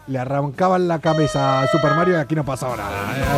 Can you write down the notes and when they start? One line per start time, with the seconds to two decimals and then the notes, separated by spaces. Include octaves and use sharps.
1.06 D#5
1.47 E5
1.85 G#4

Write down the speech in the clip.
le arrancaban la cabeza a Super Mario y aquí no pasaba nada.